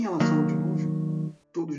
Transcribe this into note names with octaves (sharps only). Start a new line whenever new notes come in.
D#3 F#3 A#3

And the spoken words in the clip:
relação ao dilúvio, todos